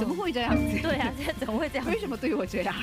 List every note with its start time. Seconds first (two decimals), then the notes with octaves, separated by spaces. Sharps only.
0.48 D2 G#2 A#3 D4 D#5 D7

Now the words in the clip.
怎么会这样子？对啊，这怎么会这样？为什么对我这样？